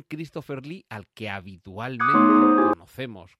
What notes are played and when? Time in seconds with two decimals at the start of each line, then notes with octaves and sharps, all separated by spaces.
2.00 D6 D#6 F#6 G#6 C#7
2.14 A3 B3 D#4 C#5 C6 D6
2.29 G#4 D#6
2.42 C5
2.58 E4 G4 G#5 D6 G#6